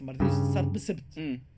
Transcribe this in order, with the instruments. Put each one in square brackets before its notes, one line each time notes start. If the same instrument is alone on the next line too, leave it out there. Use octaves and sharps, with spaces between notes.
[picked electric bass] G2 C#3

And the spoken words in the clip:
المرة هذي صارت بالسبت.